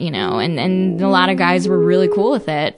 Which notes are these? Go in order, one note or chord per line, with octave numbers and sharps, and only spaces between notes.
F#4
A1
C4
G#4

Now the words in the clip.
you know, and, and a lot of guys were really cool with it.